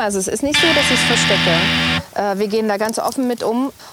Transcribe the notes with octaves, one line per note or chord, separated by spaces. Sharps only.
E2 D4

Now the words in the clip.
Also es ist nicht so, dass ich es verstecke. Äh, wir gehen da ganz offen mit um.